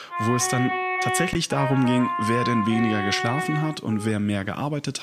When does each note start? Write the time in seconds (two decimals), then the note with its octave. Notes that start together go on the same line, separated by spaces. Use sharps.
0.10 F4
0.39 F#4
0.68 F#4
0.97 F#4
1.50 C#4
1.55 D#4
1.70 C#4
1.84 D#4
1.98 F4
2.71 F#4
3.88 G#4